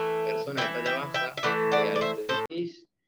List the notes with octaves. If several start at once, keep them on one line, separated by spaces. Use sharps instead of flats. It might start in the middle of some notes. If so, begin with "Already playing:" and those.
Already playing: E3 A3 E4
E3 A3 E4 E5 G5
E5 G5
E5 G5
E5
E3 A3 E4 D5 F#5
D5 F#5
D5
C5 E5
A2 A4 C5